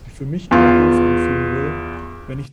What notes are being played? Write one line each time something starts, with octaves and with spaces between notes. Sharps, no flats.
E2 F4